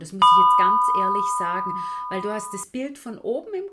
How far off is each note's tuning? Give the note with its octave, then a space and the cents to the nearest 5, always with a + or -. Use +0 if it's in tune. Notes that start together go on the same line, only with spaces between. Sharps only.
B5 +10 D#6 -35